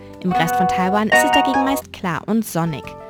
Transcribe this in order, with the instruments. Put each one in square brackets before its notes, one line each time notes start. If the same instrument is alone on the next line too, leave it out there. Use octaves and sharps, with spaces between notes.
[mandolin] B3 F#4
B3 D#4 F#4 A#5
A#5
G#5